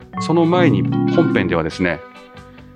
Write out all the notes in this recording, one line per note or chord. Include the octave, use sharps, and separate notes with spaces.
A2 F#3
B2 D#3 G#3 A#3 C#4
G3 B3 C#4 F4
C4 E4 F6